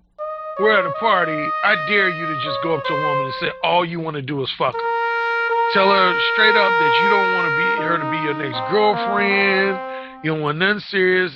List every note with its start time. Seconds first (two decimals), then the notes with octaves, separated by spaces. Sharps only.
0.19 D#5
0.57 C#5
0.94 D#5
2.46 C#5
2.84 C5
4.74 A#4
5.50 A#4
7.78 D#4
8.54 C4
8.92 A#3
9.29 C4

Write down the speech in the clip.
we're at a party, I dare you to just go up to a woman and say, all you want to do is fuck her. Tell her straight up that you don't want to be her to be your next girlfriend. You don't want nothing serious.